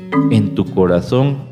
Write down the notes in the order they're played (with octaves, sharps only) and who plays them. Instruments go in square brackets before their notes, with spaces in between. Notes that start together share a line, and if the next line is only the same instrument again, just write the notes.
[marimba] D#3 C4 C#4 A4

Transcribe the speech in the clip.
en tu corazón